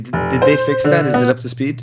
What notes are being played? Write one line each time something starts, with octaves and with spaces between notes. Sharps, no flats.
F1
C5
D3
B3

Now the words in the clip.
Did, did they fix that? Is it up to speed?